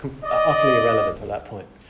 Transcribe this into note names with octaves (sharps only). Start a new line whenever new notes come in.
D5 D#5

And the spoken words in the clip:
utterly irrelevant at that point.